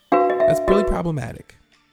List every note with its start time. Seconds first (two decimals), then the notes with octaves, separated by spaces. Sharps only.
0.12 D4 F#4 B4 F5
0.30 D#5
0.40 E5
0.68 F#4 B4 D#5